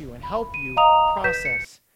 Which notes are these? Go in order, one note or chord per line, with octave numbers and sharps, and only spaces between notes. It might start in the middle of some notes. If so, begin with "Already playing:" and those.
B5
D#7
D#5 F5 A#5 D#6 F7
B4 G6 B6 E7
C#7